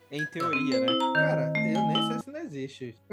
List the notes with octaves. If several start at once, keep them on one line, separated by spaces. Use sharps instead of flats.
G#6
E6
C4
C5
E4
A#5
D#3
A3
G#5
E4